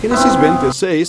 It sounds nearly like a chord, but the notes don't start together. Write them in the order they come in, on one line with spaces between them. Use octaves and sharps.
B3 E4 C4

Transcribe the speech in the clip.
Génesis 26